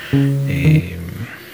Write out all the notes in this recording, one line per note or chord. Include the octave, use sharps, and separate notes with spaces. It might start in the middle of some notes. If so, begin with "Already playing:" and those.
C#3
D#3